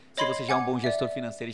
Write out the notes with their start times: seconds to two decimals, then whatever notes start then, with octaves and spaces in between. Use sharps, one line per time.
0.17 C#5 D#5 B5 C6 G#6 C7
0.49 F#5 G#5 D6 G#6
0.84 D5 E5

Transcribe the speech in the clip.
se você já é um bom gestor financeiro e